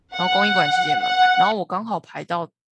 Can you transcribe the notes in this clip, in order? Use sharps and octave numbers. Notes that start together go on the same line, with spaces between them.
F#5
F#5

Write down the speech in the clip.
然后公益馆其实也蛮排，然后我刚好排到